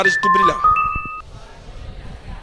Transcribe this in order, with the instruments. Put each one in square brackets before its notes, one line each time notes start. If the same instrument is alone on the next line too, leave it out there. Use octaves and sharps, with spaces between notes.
[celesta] A6
C6
D6
D#6
E7